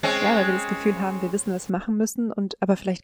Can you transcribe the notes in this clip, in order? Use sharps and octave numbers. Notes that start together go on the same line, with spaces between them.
G#3 C4 C#4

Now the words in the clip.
ja, weil wir das Gefühl haben, wir wissen, was wir machen müssen und aber vielleicht